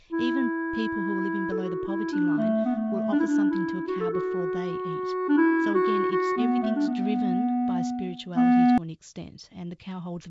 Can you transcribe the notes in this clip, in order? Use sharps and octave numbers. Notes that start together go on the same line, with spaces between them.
E4
A4
F#4
E4
D4
A3
B3
A3
D4
E4
D4
E4
F#4
A4
F#4
D4
E4
F#4
F#4
B3
A3
D4
B3
B3